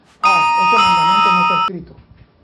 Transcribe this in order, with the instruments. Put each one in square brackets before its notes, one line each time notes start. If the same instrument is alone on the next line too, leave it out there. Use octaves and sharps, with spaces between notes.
[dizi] A#5 [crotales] D#6 D#7
[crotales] D#6 E6 D#7